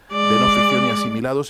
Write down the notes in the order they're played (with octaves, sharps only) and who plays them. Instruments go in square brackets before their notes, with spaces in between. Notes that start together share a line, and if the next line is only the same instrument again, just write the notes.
[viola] G#3 D5